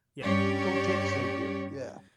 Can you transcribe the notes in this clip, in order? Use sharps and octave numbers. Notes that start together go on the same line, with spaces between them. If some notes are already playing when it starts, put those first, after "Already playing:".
G2 G3 C#4 G4 C#5 D5